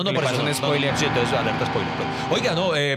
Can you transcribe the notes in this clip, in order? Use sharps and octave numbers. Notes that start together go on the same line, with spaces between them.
F#2 C3
A1 D#2